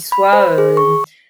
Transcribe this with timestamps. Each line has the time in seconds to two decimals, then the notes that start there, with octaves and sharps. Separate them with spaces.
0.12 B5
0.33 C5
0.58 G#4
0.77 C#6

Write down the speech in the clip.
soit euh,